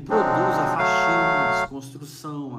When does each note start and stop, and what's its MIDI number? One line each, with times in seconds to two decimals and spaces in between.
0.10 0.75 53
0.10 0.75 54
0.10 0.75 56
0.10 0.75 60
0.10 0.75 62
0.10 0.75 63
0.79 1.64 54
0.79 1.64 57
0.79 1.64 77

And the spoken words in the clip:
produz a faxina, a desconstrução,